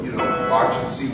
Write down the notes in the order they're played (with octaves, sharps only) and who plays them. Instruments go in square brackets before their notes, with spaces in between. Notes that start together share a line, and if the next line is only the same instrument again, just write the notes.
[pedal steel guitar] G#3 F#4 B4 E5 E6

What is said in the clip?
you know, watch and see